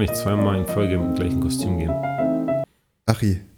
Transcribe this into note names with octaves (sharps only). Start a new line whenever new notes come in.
A#2 D#5
F#3 A#3 C#4 D5
F3 D#5
A3 C4 D#4
C3
F3 A3 C#4
C#3 E5
F5
E3 A3 C4 D#4 E5
C#3 E5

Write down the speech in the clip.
nicht zweimal in Folge im gleichen Kostüm gehen. Achi,